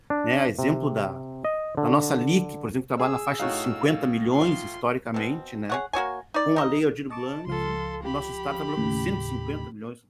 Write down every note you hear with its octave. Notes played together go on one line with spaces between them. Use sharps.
D4
C3
D#5
D3
G#4 E6
A2 D#4 F#4 C#5 F5
F4 C6
B2 C4
G#4 C#5 F#5
A#3 F#4 C#5 G#5
D#4 D5
D#4 D#5
D#5 A5 C#6 D6
C#2 F3 A4 F5 C6
G4 B5
D#2 A2 C#3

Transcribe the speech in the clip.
Né, exemplo da, da nossa LIC, por exemplo, que trabalha na faixa dos 50 milhões, historicamente, né, com a Lei Aldir Blanc, o nosso Estado trabalhou com 150 milhões,